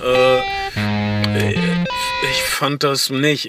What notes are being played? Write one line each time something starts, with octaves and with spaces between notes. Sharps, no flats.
G4
G#2
F3
C5 B5